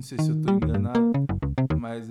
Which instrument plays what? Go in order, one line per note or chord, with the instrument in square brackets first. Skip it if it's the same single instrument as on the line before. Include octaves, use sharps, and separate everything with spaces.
[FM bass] D#3
G3
D#2
G2
A#3
C#3
F#1
C#2
C3
D#2